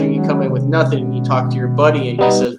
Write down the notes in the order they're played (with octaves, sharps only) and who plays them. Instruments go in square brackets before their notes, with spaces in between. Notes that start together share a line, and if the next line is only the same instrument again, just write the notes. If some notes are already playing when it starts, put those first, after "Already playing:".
Already playing: [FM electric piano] D#3 G#3 C#4
[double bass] F#3
C3
B2
[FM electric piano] G3 B3 D#4